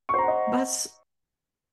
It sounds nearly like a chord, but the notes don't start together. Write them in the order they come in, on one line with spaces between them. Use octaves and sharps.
C#6 C5 A#5 F#5 D#5